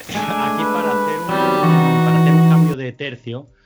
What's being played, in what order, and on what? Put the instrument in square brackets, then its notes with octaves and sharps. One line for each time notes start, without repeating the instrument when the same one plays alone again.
[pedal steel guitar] G#3 A3 D4 [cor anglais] G#5
[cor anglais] B4
[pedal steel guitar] F#3 B3 C4 [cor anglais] G3
[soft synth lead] E3 [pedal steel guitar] D#4 [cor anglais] F#4